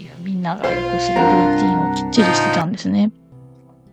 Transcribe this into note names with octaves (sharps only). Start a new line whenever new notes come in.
B1 F4 C5
C2 G2 C4 D4 A#4 F#5 A#5
A2 C#3 F3 D#4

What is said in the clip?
みんながよくするルーティンをきっちりしてたんですね。